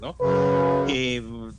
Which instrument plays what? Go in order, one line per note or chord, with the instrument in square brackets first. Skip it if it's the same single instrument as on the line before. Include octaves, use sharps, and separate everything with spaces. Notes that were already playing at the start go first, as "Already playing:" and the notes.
[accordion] F#2 C#3 [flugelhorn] B4